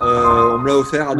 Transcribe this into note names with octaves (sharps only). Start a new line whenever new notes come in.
D#6
D#6
C6
D#6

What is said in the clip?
Euh, on me l'a offert à Ouais.